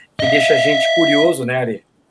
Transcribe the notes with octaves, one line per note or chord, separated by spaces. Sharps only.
D#5 E5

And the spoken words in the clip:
que deixa a gente curioso, né, Ari?